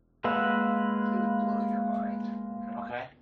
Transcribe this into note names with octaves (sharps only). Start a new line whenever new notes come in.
G#3 A#3 B4 F#5 E6